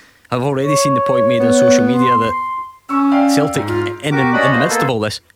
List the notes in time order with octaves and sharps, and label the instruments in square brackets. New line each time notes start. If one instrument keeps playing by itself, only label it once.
[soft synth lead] C#5
[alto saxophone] B3
[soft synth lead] C6
[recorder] C#4 [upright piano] C#6 E6
[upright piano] D5 F5 G5
G#2
[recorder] F4
[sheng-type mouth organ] F#4 G4 A#4 D6
C#4 D4 F#4 D#5 F#5 B5
F4 F#4 C5 D#5
A#3 B3 F4 A4